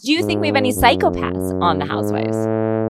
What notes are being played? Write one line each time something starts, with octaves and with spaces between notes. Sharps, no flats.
G#2
F#2
F2
F#2
G#2
A2